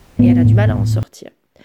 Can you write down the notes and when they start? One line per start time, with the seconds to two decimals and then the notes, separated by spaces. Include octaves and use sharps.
0.19 A2 B3
0.44 A2
0.70 A2